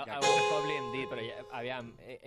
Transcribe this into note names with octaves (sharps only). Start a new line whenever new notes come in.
G#4 B4 C5 G#5